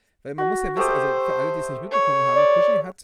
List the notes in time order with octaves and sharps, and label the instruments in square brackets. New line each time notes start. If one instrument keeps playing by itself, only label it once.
[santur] F#4
[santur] A3 G4 D#6 [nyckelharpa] C5
[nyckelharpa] C#5
[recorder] D5